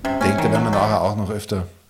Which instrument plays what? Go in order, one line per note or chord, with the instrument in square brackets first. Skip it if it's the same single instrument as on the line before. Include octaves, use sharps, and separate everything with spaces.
[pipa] C3 [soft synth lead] C#4
[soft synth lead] A3 [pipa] C#4
[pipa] D#3 [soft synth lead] E3
[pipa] F#3
A3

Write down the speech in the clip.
denke, da werden wir nachher auch noch öfter